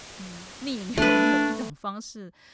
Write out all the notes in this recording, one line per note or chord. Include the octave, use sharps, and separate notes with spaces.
A3 D4 B4